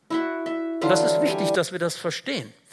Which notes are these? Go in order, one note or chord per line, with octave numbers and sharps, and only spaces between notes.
E4 F#4 E5
E5
D3 E3 F#3 F4
G3 G#5